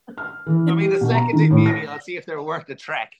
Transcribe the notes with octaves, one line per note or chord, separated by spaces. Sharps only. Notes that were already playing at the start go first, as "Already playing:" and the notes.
F6
E3
G4
B2
A#5
D#3
A2
A#6